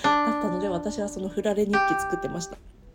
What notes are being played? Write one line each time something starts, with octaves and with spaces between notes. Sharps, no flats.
D4
G4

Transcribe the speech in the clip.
だったので私はその振られ日記作ってました。